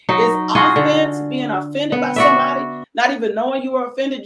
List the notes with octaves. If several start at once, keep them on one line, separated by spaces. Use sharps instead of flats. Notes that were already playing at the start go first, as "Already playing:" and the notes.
F#3 D#4
F4 F#4 G#4 D#5
D3
B3
F#4 D5 E5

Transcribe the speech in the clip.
is offense, being offended by somebody, not even knowing you were offended.